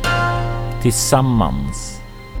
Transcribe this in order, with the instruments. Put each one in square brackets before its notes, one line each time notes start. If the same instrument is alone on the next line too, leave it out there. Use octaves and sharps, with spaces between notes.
[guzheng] A#2 [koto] F4 C5 F5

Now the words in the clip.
Tillsammans